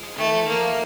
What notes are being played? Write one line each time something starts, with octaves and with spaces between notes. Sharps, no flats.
A3
A#3